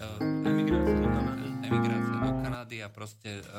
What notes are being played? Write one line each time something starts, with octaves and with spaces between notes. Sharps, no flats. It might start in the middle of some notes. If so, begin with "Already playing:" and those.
D#3 C4
D#3 G#3
C#2 F3
G#3
C#2
A#2
C4
C4
A#2 G#3
C4
G#1 C3